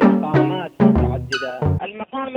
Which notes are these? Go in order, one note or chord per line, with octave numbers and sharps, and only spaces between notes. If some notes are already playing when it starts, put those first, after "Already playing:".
G3 A#3 C#4 A4
C#3 D#4 F#4
C#3 G3 A3
D#2 B2
D#6 F#6
F#2 D3